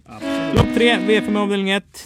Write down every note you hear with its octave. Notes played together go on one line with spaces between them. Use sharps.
C#4 E4
B3 D#4